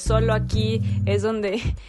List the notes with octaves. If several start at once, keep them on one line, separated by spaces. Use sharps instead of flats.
B1
G2 A#2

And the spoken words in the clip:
solo aquí es donde